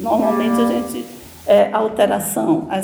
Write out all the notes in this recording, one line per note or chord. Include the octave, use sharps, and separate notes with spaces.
G3 A#3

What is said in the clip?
Normalmente a gente, é, alteração,